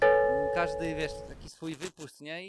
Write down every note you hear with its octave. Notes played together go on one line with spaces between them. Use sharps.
A4 B4 C#5 G#5 A6